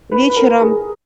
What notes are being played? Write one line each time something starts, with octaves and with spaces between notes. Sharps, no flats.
B4
B4
A#4
G#4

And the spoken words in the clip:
вечером